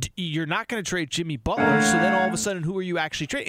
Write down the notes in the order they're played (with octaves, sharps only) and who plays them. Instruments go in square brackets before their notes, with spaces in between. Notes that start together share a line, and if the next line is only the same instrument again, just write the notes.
[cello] A2 [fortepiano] D3 E3 A#3 [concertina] C#5 F5 F#5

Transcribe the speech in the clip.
you're not going to trade Jimmy Butler. So then all of a sudden, who are you actually trading?